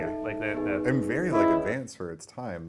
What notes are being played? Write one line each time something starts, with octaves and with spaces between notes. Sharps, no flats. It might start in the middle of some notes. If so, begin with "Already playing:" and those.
Already playing: D#4 A4 E5 A5
B3 D#4 G#4 B4
C#4 E4 G#4 B4 D#5